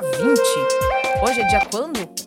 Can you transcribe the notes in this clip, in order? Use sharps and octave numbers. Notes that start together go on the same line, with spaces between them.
C5
A#4
C5
G5
G5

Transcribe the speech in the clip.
20, hoje é dia quando?